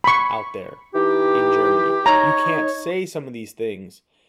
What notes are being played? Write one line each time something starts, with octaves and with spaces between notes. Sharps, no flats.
B5 C#6
E3 D#4 G4
D#4 C#5 A#5